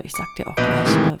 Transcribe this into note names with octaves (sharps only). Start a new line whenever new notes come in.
D6 C#7
A#1 B2 B4 D#5 G6 D7
A2 C3 D#3 E3 G#3